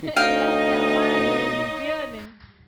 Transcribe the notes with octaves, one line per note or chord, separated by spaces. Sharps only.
D2 D#4 C#5 D#5 F5 G5